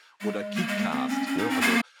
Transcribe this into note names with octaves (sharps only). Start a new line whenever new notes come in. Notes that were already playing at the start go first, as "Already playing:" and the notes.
G#3
A#3
G#3
A#3
C4
C#4
C#4
D#4
C4
A#3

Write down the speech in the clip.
Oder Keycast, ne, also